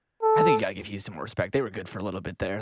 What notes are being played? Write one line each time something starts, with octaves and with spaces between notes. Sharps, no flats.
A4